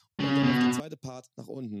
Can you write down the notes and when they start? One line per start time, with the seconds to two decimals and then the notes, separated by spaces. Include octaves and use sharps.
0.20 C#3
0.43 B2